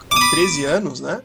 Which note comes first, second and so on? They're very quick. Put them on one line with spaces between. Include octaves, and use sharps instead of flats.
D6 D#6 B5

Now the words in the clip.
há 13 anos, né?